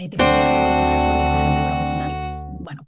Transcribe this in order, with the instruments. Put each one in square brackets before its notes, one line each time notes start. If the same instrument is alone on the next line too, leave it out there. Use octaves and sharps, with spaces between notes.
[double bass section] D2 [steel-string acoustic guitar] C4 D4 [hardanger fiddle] F#4